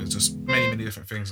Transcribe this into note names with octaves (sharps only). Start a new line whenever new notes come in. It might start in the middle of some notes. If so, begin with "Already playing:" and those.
Already playing: D2 C#3 E3 G#3 B3
C5